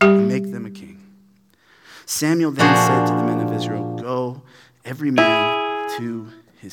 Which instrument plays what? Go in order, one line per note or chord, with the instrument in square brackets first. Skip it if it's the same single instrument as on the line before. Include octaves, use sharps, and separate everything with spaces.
[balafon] G3 G4
[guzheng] A#2 F3 D4 F#4 G#4 C5
[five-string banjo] E4 [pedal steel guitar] G#4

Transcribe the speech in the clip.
and make them a king. Samuel then said to the men of Israel, Go, every man to his